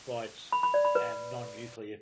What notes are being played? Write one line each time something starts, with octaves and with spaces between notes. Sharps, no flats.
B5
B5
D5
B5
B4